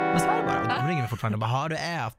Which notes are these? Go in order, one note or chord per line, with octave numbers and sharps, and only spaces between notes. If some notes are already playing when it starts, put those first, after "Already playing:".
Already playing: C#3 E3 G3 F#4
G4
F#4